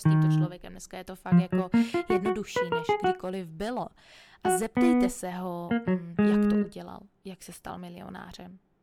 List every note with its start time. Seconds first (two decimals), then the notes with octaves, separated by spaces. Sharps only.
0.05 D#3
1.32 F3
1.52 F#3
1.74 A#3
1.94 F4
2.10 F#4
2.26 F#4
2.56 B4
2.72 A#4
2.89 G#4
3.04 F#4
4.45 F#4
4.77 B3
5.71 A#3
5.88 F#3
6.19 G#3